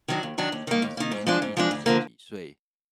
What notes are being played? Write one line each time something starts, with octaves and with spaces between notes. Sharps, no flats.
D#3 F#3 D4
D#2
D#3 F#3 D4
D#2
D#3 A#3
D#2
D#3 A#3
G#2
F3 G#3 D4
G#2
F3 G#3 D4
D2
D3 F3 A#3